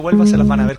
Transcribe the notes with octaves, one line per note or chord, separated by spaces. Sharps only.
G#3
C#2